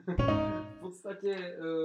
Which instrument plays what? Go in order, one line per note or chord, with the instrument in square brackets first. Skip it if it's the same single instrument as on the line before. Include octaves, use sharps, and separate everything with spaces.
[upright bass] A#2 [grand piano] C#4
[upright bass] G#2 [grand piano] D#4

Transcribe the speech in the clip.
v podstate e,